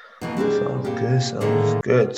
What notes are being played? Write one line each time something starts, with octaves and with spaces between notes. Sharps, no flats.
B2 E3 A#3
G3 C4 D4 G#4
A#2 G4
A2 D3 D#3 A3 A#3 G#4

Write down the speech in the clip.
Sounds good. Sounds good.